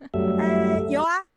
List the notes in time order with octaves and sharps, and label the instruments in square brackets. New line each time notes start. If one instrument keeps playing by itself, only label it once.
[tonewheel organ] F#2 F#3 G3 A3 E5